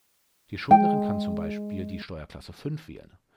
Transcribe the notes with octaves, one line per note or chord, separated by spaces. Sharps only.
G#3 G5